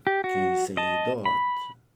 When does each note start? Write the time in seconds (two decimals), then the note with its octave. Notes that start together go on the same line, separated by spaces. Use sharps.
0.07 G4
0.24 F#4
0.77 D#5 A5
1.25 B5